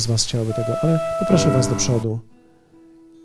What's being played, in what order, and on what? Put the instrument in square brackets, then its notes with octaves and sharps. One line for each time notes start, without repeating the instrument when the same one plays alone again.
[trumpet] E5
[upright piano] C#2 G2